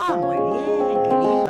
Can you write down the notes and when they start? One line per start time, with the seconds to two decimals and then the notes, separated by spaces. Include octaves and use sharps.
0.09 F3
0.22 C#4
0.37 G#3
0.51 G#4
0.67 G#4
0.80 C4
0.95 C4
1.10 C4
1.24 G#3